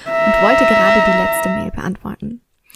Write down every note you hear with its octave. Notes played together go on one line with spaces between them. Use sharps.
E5 A#5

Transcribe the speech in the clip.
und wollte gerade die letzte Mail beantworten.